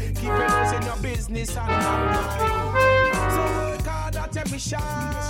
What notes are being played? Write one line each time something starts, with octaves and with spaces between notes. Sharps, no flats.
B3 D#4 F#4 G#4
G3 B3 D#4 G4 A4
G#4
A4
C5
G3 A#3 D#4 F#4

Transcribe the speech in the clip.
Keep your nose in your business and not mine. So work hard at your mission.